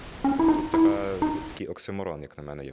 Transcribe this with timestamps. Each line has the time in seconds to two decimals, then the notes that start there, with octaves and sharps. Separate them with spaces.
0.24 C#4
0.39 E4
0.48 D#4
0.74 E4
1.22 D#4